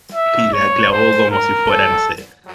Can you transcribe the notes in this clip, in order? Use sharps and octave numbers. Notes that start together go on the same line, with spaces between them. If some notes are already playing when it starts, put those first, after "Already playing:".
E5
C#5
C5
A#4
A4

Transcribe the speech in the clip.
y la clavó como si fuera, no sé,